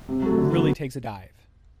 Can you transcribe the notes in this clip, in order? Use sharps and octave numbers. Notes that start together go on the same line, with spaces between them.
C3
F#3 A3
D3
F#3 B3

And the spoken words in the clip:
really takes a dive,